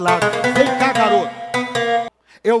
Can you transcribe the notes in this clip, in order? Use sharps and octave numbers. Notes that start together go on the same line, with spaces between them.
A3
G#3
A#3
B3
B3
C4
B3
A#3
B3
A#3